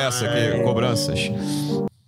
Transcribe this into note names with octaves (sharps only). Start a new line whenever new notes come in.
D3 D5
G3 A#3 C#5
D3 C#5
G3 A#3
D3
G3 A#3